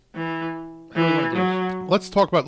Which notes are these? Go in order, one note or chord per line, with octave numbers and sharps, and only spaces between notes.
E3
E3
F#3